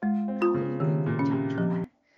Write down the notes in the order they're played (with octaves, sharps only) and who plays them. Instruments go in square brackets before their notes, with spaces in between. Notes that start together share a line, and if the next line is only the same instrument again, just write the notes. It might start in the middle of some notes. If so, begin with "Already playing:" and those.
[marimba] G#3 [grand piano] F4
[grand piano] C4
[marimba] F4
[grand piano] C#3
[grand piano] C3 [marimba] D#3
[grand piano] A#2
[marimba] C#4
[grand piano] C3
[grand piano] C3 [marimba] F3